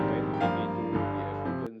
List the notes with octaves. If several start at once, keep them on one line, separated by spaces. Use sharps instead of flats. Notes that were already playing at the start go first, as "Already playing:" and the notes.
Already playing: A#1 G#2 D#3 G3 C4
G5
G2 F3 A#3 F5
G1 G2 D3
C3 F3